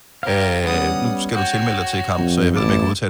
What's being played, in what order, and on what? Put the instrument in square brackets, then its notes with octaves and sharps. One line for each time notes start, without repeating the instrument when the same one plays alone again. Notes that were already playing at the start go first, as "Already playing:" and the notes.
[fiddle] G4 [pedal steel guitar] F5 A#5
[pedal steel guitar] G3 B3 C#4 [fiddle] F#5 D#6
[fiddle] F#4 C#5 [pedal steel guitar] G5
[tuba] F2
[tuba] A1 [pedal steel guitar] A3 D6 [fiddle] E4 A5